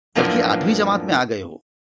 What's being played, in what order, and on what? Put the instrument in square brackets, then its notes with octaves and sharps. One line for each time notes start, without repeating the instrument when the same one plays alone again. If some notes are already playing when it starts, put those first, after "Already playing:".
[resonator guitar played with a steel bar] F#2 A2 F3 A#3 B3 D4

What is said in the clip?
बल्कि आठवीं जमात में आ गए हो,